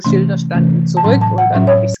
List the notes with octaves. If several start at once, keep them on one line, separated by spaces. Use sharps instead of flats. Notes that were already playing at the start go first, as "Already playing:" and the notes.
C3 E3 A3 C#4 C6
C3 E3 A3 C#4
A5
A2 F#3 C#4 C6
A5
F#5
A2 F#3 C#4 E5
C#5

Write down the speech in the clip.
Schilder standen, zurück. Und dann habe ich es